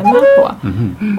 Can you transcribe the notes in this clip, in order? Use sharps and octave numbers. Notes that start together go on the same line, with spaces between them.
G#5
B4
C#5